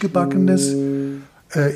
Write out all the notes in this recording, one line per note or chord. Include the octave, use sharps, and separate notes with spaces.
C#3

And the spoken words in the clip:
gebackenes äh,